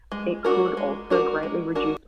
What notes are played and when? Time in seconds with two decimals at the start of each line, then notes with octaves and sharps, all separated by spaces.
0.12 G#3
0.45 D4 F#4 A#4
0.77 G#3
1.10 D4 F#4 A#4
1.43 G#3
1.75 D4 F#4 A#4